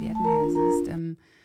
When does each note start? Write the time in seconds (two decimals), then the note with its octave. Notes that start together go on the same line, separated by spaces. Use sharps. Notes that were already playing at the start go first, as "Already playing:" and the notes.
Already playing: A3
0.15 A5
0.24 A#4 A#5
0.40 D4 F4
0.55 A#4 A#5